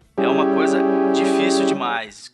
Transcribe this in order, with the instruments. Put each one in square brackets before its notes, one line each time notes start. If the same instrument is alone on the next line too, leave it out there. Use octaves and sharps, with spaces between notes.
[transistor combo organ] G3 C#4 E4 G4 G#4